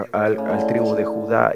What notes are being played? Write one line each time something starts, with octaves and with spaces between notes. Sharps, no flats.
A2
A2
C#3
D3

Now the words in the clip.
al, tribu de Judá